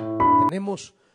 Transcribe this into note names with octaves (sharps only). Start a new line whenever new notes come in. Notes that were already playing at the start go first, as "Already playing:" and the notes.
Already playing: A2
D4 B5